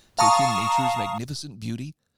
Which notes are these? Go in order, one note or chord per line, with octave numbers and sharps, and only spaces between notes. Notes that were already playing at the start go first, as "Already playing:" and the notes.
F5 A5 A#5 C#6 D#6